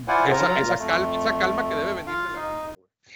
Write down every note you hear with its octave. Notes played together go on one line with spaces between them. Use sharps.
E4 F4 C5 D5 F#5 G#5
F4 A#5
F2 A3
F4 F5
D#4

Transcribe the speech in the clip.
Esa, esa, las... calma, esa, calma, que debe venir de la banca, güey.